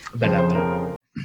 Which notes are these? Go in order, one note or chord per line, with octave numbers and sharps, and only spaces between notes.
F2 C#3 F3 C5
C5
F2 C#3 F3 A#4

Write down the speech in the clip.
Verdad, verdad.